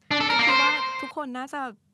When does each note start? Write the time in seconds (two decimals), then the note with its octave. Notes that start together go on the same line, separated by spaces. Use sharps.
0.11 D4
0.20 A4
0.30 A#4
0.39 A#3
0.49 C5